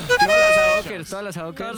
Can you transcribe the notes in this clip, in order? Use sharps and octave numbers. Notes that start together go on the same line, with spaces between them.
B4
G#5
D#5